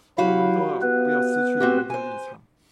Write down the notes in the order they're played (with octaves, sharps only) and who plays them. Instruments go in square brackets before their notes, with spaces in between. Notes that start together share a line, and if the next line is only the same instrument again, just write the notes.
[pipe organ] F#3 E4 [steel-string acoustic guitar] F#4 G4 F5
[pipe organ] B3 B4
[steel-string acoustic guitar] C4 F#4 G4
C5 G#5